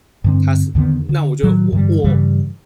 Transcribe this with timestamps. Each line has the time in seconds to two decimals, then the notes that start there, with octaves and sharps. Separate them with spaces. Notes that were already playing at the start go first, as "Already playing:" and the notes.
0.24 G2 D3 C4
0.75 E2 D3 D#3 B3
1.09 D3
1.43 A2 D#3 F#3
1.72 G2 D3 E3 G3
2.04 G2 C#3 E3 G3